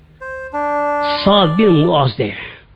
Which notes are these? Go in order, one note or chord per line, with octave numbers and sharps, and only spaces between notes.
C5
D4
C6
D5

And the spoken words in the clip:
Sa'd bin Muaz diye.